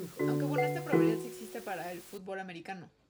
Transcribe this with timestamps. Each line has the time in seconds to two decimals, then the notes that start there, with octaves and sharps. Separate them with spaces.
0.19 D3 F#4
0.56 B4 F#5
0.92 E3 F#4